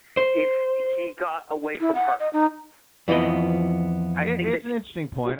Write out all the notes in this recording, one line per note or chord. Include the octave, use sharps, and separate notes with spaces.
C5
E4
F#5
D#5
D#4
F2 E3 F3 B3 D#5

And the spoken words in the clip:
if he got away from her. I It- think it's an interesting point.